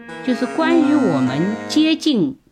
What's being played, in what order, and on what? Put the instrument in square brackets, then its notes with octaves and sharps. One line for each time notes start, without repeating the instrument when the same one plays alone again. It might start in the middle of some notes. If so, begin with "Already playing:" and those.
Already playing: [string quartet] A#3
[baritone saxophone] E3
C#3
[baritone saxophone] C3 [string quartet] C4
[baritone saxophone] C3
A#2
[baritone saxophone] G#2 [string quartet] A#3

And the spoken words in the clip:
就是关于我们接近。